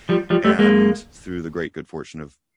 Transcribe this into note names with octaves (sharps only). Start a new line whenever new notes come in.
F3 G3
F3 G3
G3 A3
G#3 A#3